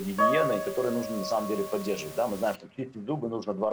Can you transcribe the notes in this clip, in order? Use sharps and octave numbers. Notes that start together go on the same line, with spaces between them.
C#5 D#5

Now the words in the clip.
гигиена, который нужно на самом деле поддерживать, да, мы знаем, что чистить зубы нужно два